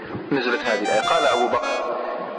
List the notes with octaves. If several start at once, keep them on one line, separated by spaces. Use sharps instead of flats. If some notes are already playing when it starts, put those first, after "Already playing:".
D4
B3
G5
F5
C#4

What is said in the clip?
نزلت هذه الآية. قال أبو بكر